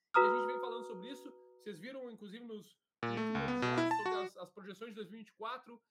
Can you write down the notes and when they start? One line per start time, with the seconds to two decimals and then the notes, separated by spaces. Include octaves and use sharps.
0.14 F#4 B4 A#5 D#6 F6
3.03 A#2
3.17 A3
3.35 C#2
3.48 B3
3.62 B2
3.78 E4
3.91 A5
4.06 F#4